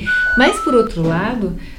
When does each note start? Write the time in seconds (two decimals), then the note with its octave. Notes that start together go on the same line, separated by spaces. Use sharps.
0.06 F#6
0.47 D#6
0.56 E6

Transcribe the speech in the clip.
Sim. Mas, por outro lado,